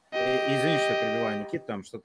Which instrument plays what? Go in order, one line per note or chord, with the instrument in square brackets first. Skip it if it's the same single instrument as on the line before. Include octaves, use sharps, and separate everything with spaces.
[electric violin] G4 D#5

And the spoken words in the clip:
Э, Извини, что я перебиваю, Никит, там что-то...